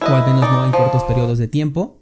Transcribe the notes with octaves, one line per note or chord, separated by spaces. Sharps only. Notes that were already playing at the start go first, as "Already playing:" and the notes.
E4 B4 D#5
D#4 D5
F3